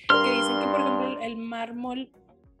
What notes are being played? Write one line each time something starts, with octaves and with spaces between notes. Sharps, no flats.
G2 D4 A#4 C6 F6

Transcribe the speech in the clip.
que dicen que, por ejemplo, el mármol